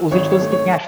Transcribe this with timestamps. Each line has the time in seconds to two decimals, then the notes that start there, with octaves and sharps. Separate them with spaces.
0.11 G#1 C#5
0.31 C#5
0.41 A3
0.51 C#5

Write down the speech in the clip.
os estudos que tem as